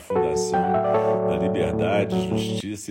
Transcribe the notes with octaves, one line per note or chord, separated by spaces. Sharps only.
B4
A2 F#4 A4
F#3
F#3 G5
F#5
A2 E5
D5
A2 A4 C#5
F#3
F#3
A2
A2
F#3
F#3
A2